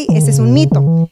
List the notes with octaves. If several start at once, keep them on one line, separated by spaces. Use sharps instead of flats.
D#3
C#3
B2
C#3
C#3
E3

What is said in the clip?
Ese es un mito.